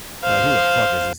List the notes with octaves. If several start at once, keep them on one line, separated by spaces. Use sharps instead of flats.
C5 F5